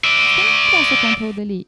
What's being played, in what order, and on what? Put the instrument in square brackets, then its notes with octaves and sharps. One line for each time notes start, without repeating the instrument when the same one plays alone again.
[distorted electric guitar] D5 E5